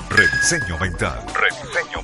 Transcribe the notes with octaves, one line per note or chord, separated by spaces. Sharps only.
G#6